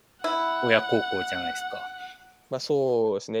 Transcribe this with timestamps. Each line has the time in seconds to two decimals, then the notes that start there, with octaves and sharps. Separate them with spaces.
0.24 E4 F#5